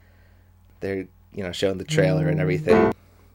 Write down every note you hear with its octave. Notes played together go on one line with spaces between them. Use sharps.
D#3
C2 A3 F4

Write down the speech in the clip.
They're you know showing the trailer and everything,